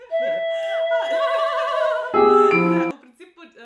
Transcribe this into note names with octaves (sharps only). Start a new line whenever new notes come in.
E5
D#5
B3 G4 G#4 E6
F3 E4 D7